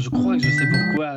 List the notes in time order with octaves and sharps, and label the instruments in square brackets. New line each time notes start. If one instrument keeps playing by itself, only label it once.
[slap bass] B3 D4
[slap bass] D3 [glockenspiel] B6
[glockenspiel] G6
[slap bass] F3 G#3 [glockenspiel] G6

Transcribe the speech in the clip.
je crois que je sais pourquoi